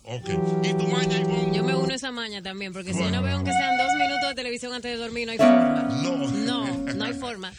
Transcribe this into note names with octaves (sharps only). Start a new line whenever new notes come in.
E3 F#3 G4
F#2
F#5
A#3 B3 C#4 C#5 D5 E5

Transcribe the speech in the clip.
Ok. ¿Y tu maña, Ivonne? Yo me uno a esa maña también, porque si no veo aunque sean dos minutos de televisión antes de dormir, no hay forma. No. No, no hay forma.